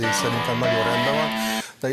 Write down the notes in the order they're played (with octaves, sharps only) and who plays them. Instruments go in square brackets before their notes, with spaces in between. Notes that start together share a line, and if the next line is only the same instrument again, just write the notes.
[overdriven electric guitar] G2 [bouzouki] D4
[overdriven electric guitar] F#2 [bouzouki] D4
[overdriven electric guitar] E2 [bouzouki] B3
[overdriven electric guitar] F#2 [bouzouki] E4
[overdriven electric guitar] G2
A2
A2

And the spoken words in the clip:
így, szerintem nagyon rendben van, de